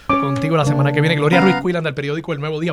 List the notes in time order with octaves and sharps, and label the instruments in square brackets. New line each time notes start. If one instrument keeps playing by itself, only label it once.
[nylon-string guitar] C#4 C#5 [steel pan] D6
[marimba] C#3 [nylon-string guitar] A#3 D4
[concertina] B3 F5 A#5 [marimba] C#4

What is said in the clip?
contigo la semana que viene. Gloria Ruiz Cuilan del periódico El Nuevo Día.